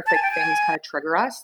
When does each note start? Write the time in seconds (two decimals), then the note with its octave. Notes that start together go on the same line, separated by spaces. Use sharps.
0.07 A5
0.15 G#5
0.23 G5
0.31 G#5